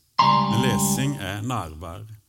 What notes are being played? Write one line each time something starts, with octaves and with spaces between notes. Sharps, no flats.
C#2 G3 G#3 G#5 A#5 C6